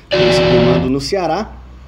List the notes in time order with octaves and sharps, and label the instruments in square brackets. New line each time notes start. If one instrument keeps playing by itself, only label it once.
[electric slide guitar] E2 F#4 D5